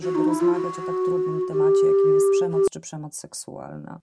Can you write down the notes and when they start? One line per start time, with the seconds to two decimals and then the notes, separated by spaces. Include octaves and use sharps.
0.03 F#4
0.15 D#4
0.28 E4
0.41 F4
0.53 F#4
1.52 G4
2.52 G4